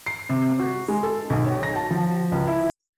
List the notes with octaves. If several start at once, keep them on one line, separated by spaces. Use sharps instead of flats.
C7
C3
F#4
G#3
A4
B1
C#5
A#6
A5
F3
C#2
E4